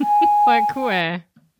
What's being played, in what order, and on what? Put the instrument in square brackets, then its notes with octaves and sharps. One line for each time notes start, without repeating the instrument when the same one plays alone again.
[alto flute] G#5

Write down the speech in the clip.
Voll cool.